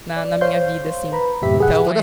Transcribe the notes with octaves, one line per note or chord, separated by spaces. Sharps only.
D5
C5 C#5 F5 C6 G6
B4 A#5 B5
F2 G#2 B2 G4 E5 B6
G#4 F#5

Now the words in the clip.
Na, na minha vida, assim. Então, Toda é...